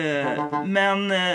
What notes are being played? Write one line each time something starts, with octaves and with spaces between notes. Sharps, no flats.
D3
D3
D3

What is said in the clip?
Men eh,